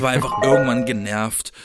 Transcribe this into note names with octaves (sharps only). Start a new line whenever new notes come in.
C6
G#5
E5
C5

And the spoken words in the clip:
war einfach irgendwann genervt.